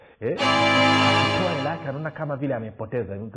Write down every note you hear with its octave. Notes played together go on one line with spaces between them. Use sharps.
G#1 C4 E4 G#4 D5 F6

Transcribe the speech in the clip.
Eh, akitoa hela yake anaona kama vile amepoteza.